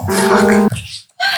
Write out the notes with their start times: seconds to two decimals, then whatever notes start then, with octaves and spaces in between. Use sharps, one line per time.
0.08 G3 A3
0.30 G#3 A#3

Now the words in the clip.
Oh fuck.